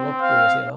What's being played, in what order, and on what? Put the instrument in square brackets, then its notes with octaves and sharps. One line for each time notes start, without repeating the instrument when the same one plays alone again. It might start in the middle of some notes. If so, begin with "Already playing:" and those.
Already playing: [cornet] C4
[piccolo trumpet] F5